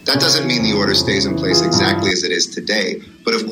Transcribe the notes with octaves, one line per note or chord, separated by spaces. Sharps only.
C#3 C#4
E3
F2
F2
C#3
E3
E3 F4 G#4
G2